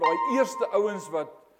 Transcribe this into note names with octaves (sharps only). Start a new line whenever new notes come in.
A#5 C6